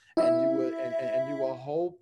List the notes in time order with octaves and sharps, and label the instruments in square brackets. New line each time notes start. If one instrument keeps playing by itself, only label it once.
[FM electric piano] E4 E5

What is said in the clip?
and you mm-hmm. will and, and you will hope